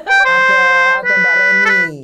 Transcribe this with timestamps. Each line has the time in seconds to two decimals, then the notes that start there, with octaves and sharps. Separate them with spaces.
0.09 G5
0.25 C5
1.05 B4
1.65 A4
1.69 B4